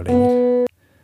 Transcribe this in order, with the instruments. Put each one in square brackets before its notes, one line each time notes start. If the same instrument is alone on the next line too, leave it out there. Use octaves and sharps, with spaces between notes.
[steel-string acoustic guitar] B3